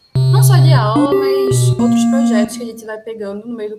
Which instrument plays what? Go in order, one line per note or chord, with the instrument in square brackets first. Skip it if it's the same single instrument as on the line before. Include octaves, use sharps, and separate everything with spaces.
[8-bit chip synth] C3
D4
G4
B2
A#3